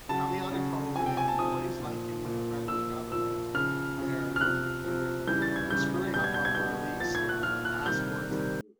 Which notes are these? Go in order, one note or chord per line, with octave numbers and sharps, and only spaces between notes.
C#3 F#3 A5
C#3 F#3
C3 F3 G#5
G5
G#5
A5
C3 F3 D#6
A#2 F3
A#2 F3
A#2 F3 E6
A#2 F3 E6
C#3 F3 F6
C#3 F3
F6
C3 F3 F#6
C3 F3
C#3 E3 G3 G6
A6
G#6
C#3 E3 G3 G6
B2 G3 G6
G#6
G6
G#6
B2 G3 G6
A#2 F3 A6
G#6
F#6
A#2 F3 F6
F#6
C3 D#3 G3 G6
C3 D#3 G3